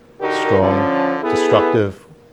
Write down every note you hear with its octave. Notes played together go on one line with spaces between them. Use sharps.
D3 D#4 F#4 G4 A#4
D3 F3 C#4
B3 E4 G#4 A4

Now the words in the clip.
strong destructive